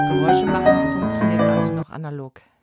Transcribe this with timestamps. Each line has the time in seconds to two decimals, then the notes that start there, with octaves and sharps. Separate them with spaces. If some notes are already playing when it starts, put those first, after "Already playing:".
Already playing: D3 G5
0.10 F#2
0.28 F#3 F#5
0.47 E2
0.65 C#3 D#5
0.83 E2
1.02 A2
1.21 A2
1.39 E3 D5
1.57 E3